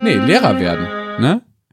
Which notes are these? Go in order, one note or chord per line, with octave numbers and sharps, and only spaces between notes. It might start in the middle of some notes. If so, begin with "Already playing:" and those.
Already playing: C4
G#3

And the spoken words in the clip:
Nee, Lehrer werden, ne?